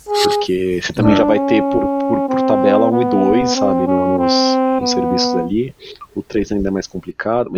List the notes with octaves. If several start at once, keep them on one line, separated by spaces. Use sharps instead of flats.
G#4
D4
C#4
C4
B3
C4
C#4
C4
B3